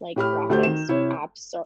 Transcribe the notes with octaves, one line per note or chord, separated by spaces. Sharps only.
A2 G4 B5 F6
D2 A3 G4 C5 G6
D#3 E7
C3 E4 C#5